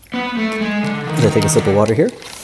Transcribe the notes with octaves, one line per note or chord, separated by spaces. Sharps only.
B3
A3
G#3
D3
D#3
D#3
D3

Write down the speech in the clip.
As I take a sip of water here.